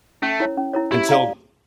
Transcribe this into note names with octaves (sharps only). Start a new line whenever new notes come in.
A3 C#4
E4 A#4 C#5
C#4
E4 A#4 C#5
E4 G4
D5 F5 A#5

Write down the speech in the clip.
Until